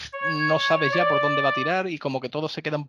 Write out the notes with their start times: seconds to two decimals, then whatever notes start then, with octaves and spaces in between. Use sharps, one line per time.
0.13 C#5
0.92 D5